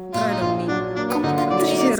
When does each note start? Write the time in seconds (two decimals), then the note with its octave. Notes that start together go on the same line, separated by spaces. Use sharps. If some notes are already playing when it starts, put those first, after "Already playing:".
Already playing: F#3
0.14 A#2 F4
0.32 D#4
0.41 A#1 F4
0.69 F#3 D4
0.96 A#3 D4
1.10 B3
1.23 D3 D#4
1.38 F4
1.51 F#3 D5
1.78 A#3 D5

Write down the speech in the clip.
Raro en mí. ¿Cómo te Porque yo soy atreves?